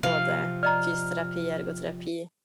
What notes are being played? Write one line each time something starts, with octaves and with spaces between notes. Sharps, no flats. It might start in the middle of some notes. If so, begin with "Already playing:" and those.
C3 F3 F5
D5 D#5 A#5 F6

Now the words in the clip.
både fysioterapi, ergoterapi,